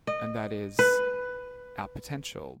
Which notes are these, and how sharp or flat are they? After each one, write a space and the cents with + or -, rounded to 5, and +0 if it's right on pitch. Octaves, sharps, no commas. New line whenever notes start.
D#5 -25
B4 +10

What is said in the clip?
and that is our potential.